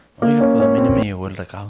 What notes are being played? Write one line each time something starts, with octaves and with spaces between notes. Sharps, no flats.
A#3
C#4
C#4
C4